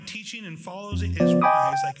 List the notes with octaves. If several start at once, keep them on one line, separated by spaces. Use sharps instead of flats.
F2
F3 B3 D5
D#5 G5 G#5 B5 D6 D#6
G5